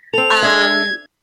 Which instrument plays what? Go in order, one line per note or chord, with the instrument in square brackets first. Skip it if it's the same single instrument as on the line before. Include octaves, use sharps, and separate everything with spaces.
[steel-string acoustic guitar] C4 A4 [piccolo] F7
[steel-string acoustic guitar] D4 E5 [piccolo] G#6